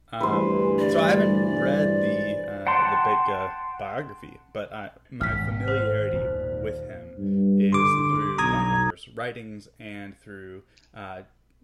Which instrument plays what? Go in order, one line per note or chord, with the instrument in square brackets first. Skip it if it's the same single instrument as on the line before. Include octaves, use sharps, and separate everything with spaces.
[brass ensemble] D2 G2 E3 [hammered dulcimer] B4 C5
[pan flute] D5
[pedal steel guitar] F#5 G5 A5 C6
[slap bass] G#1 [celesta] F6 B6
[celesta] C5
[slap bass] D#2 A#2
[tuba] G2
[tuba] D3 [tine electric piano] C6 D6
[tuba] B1 [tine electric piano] A#5 D#6 G#6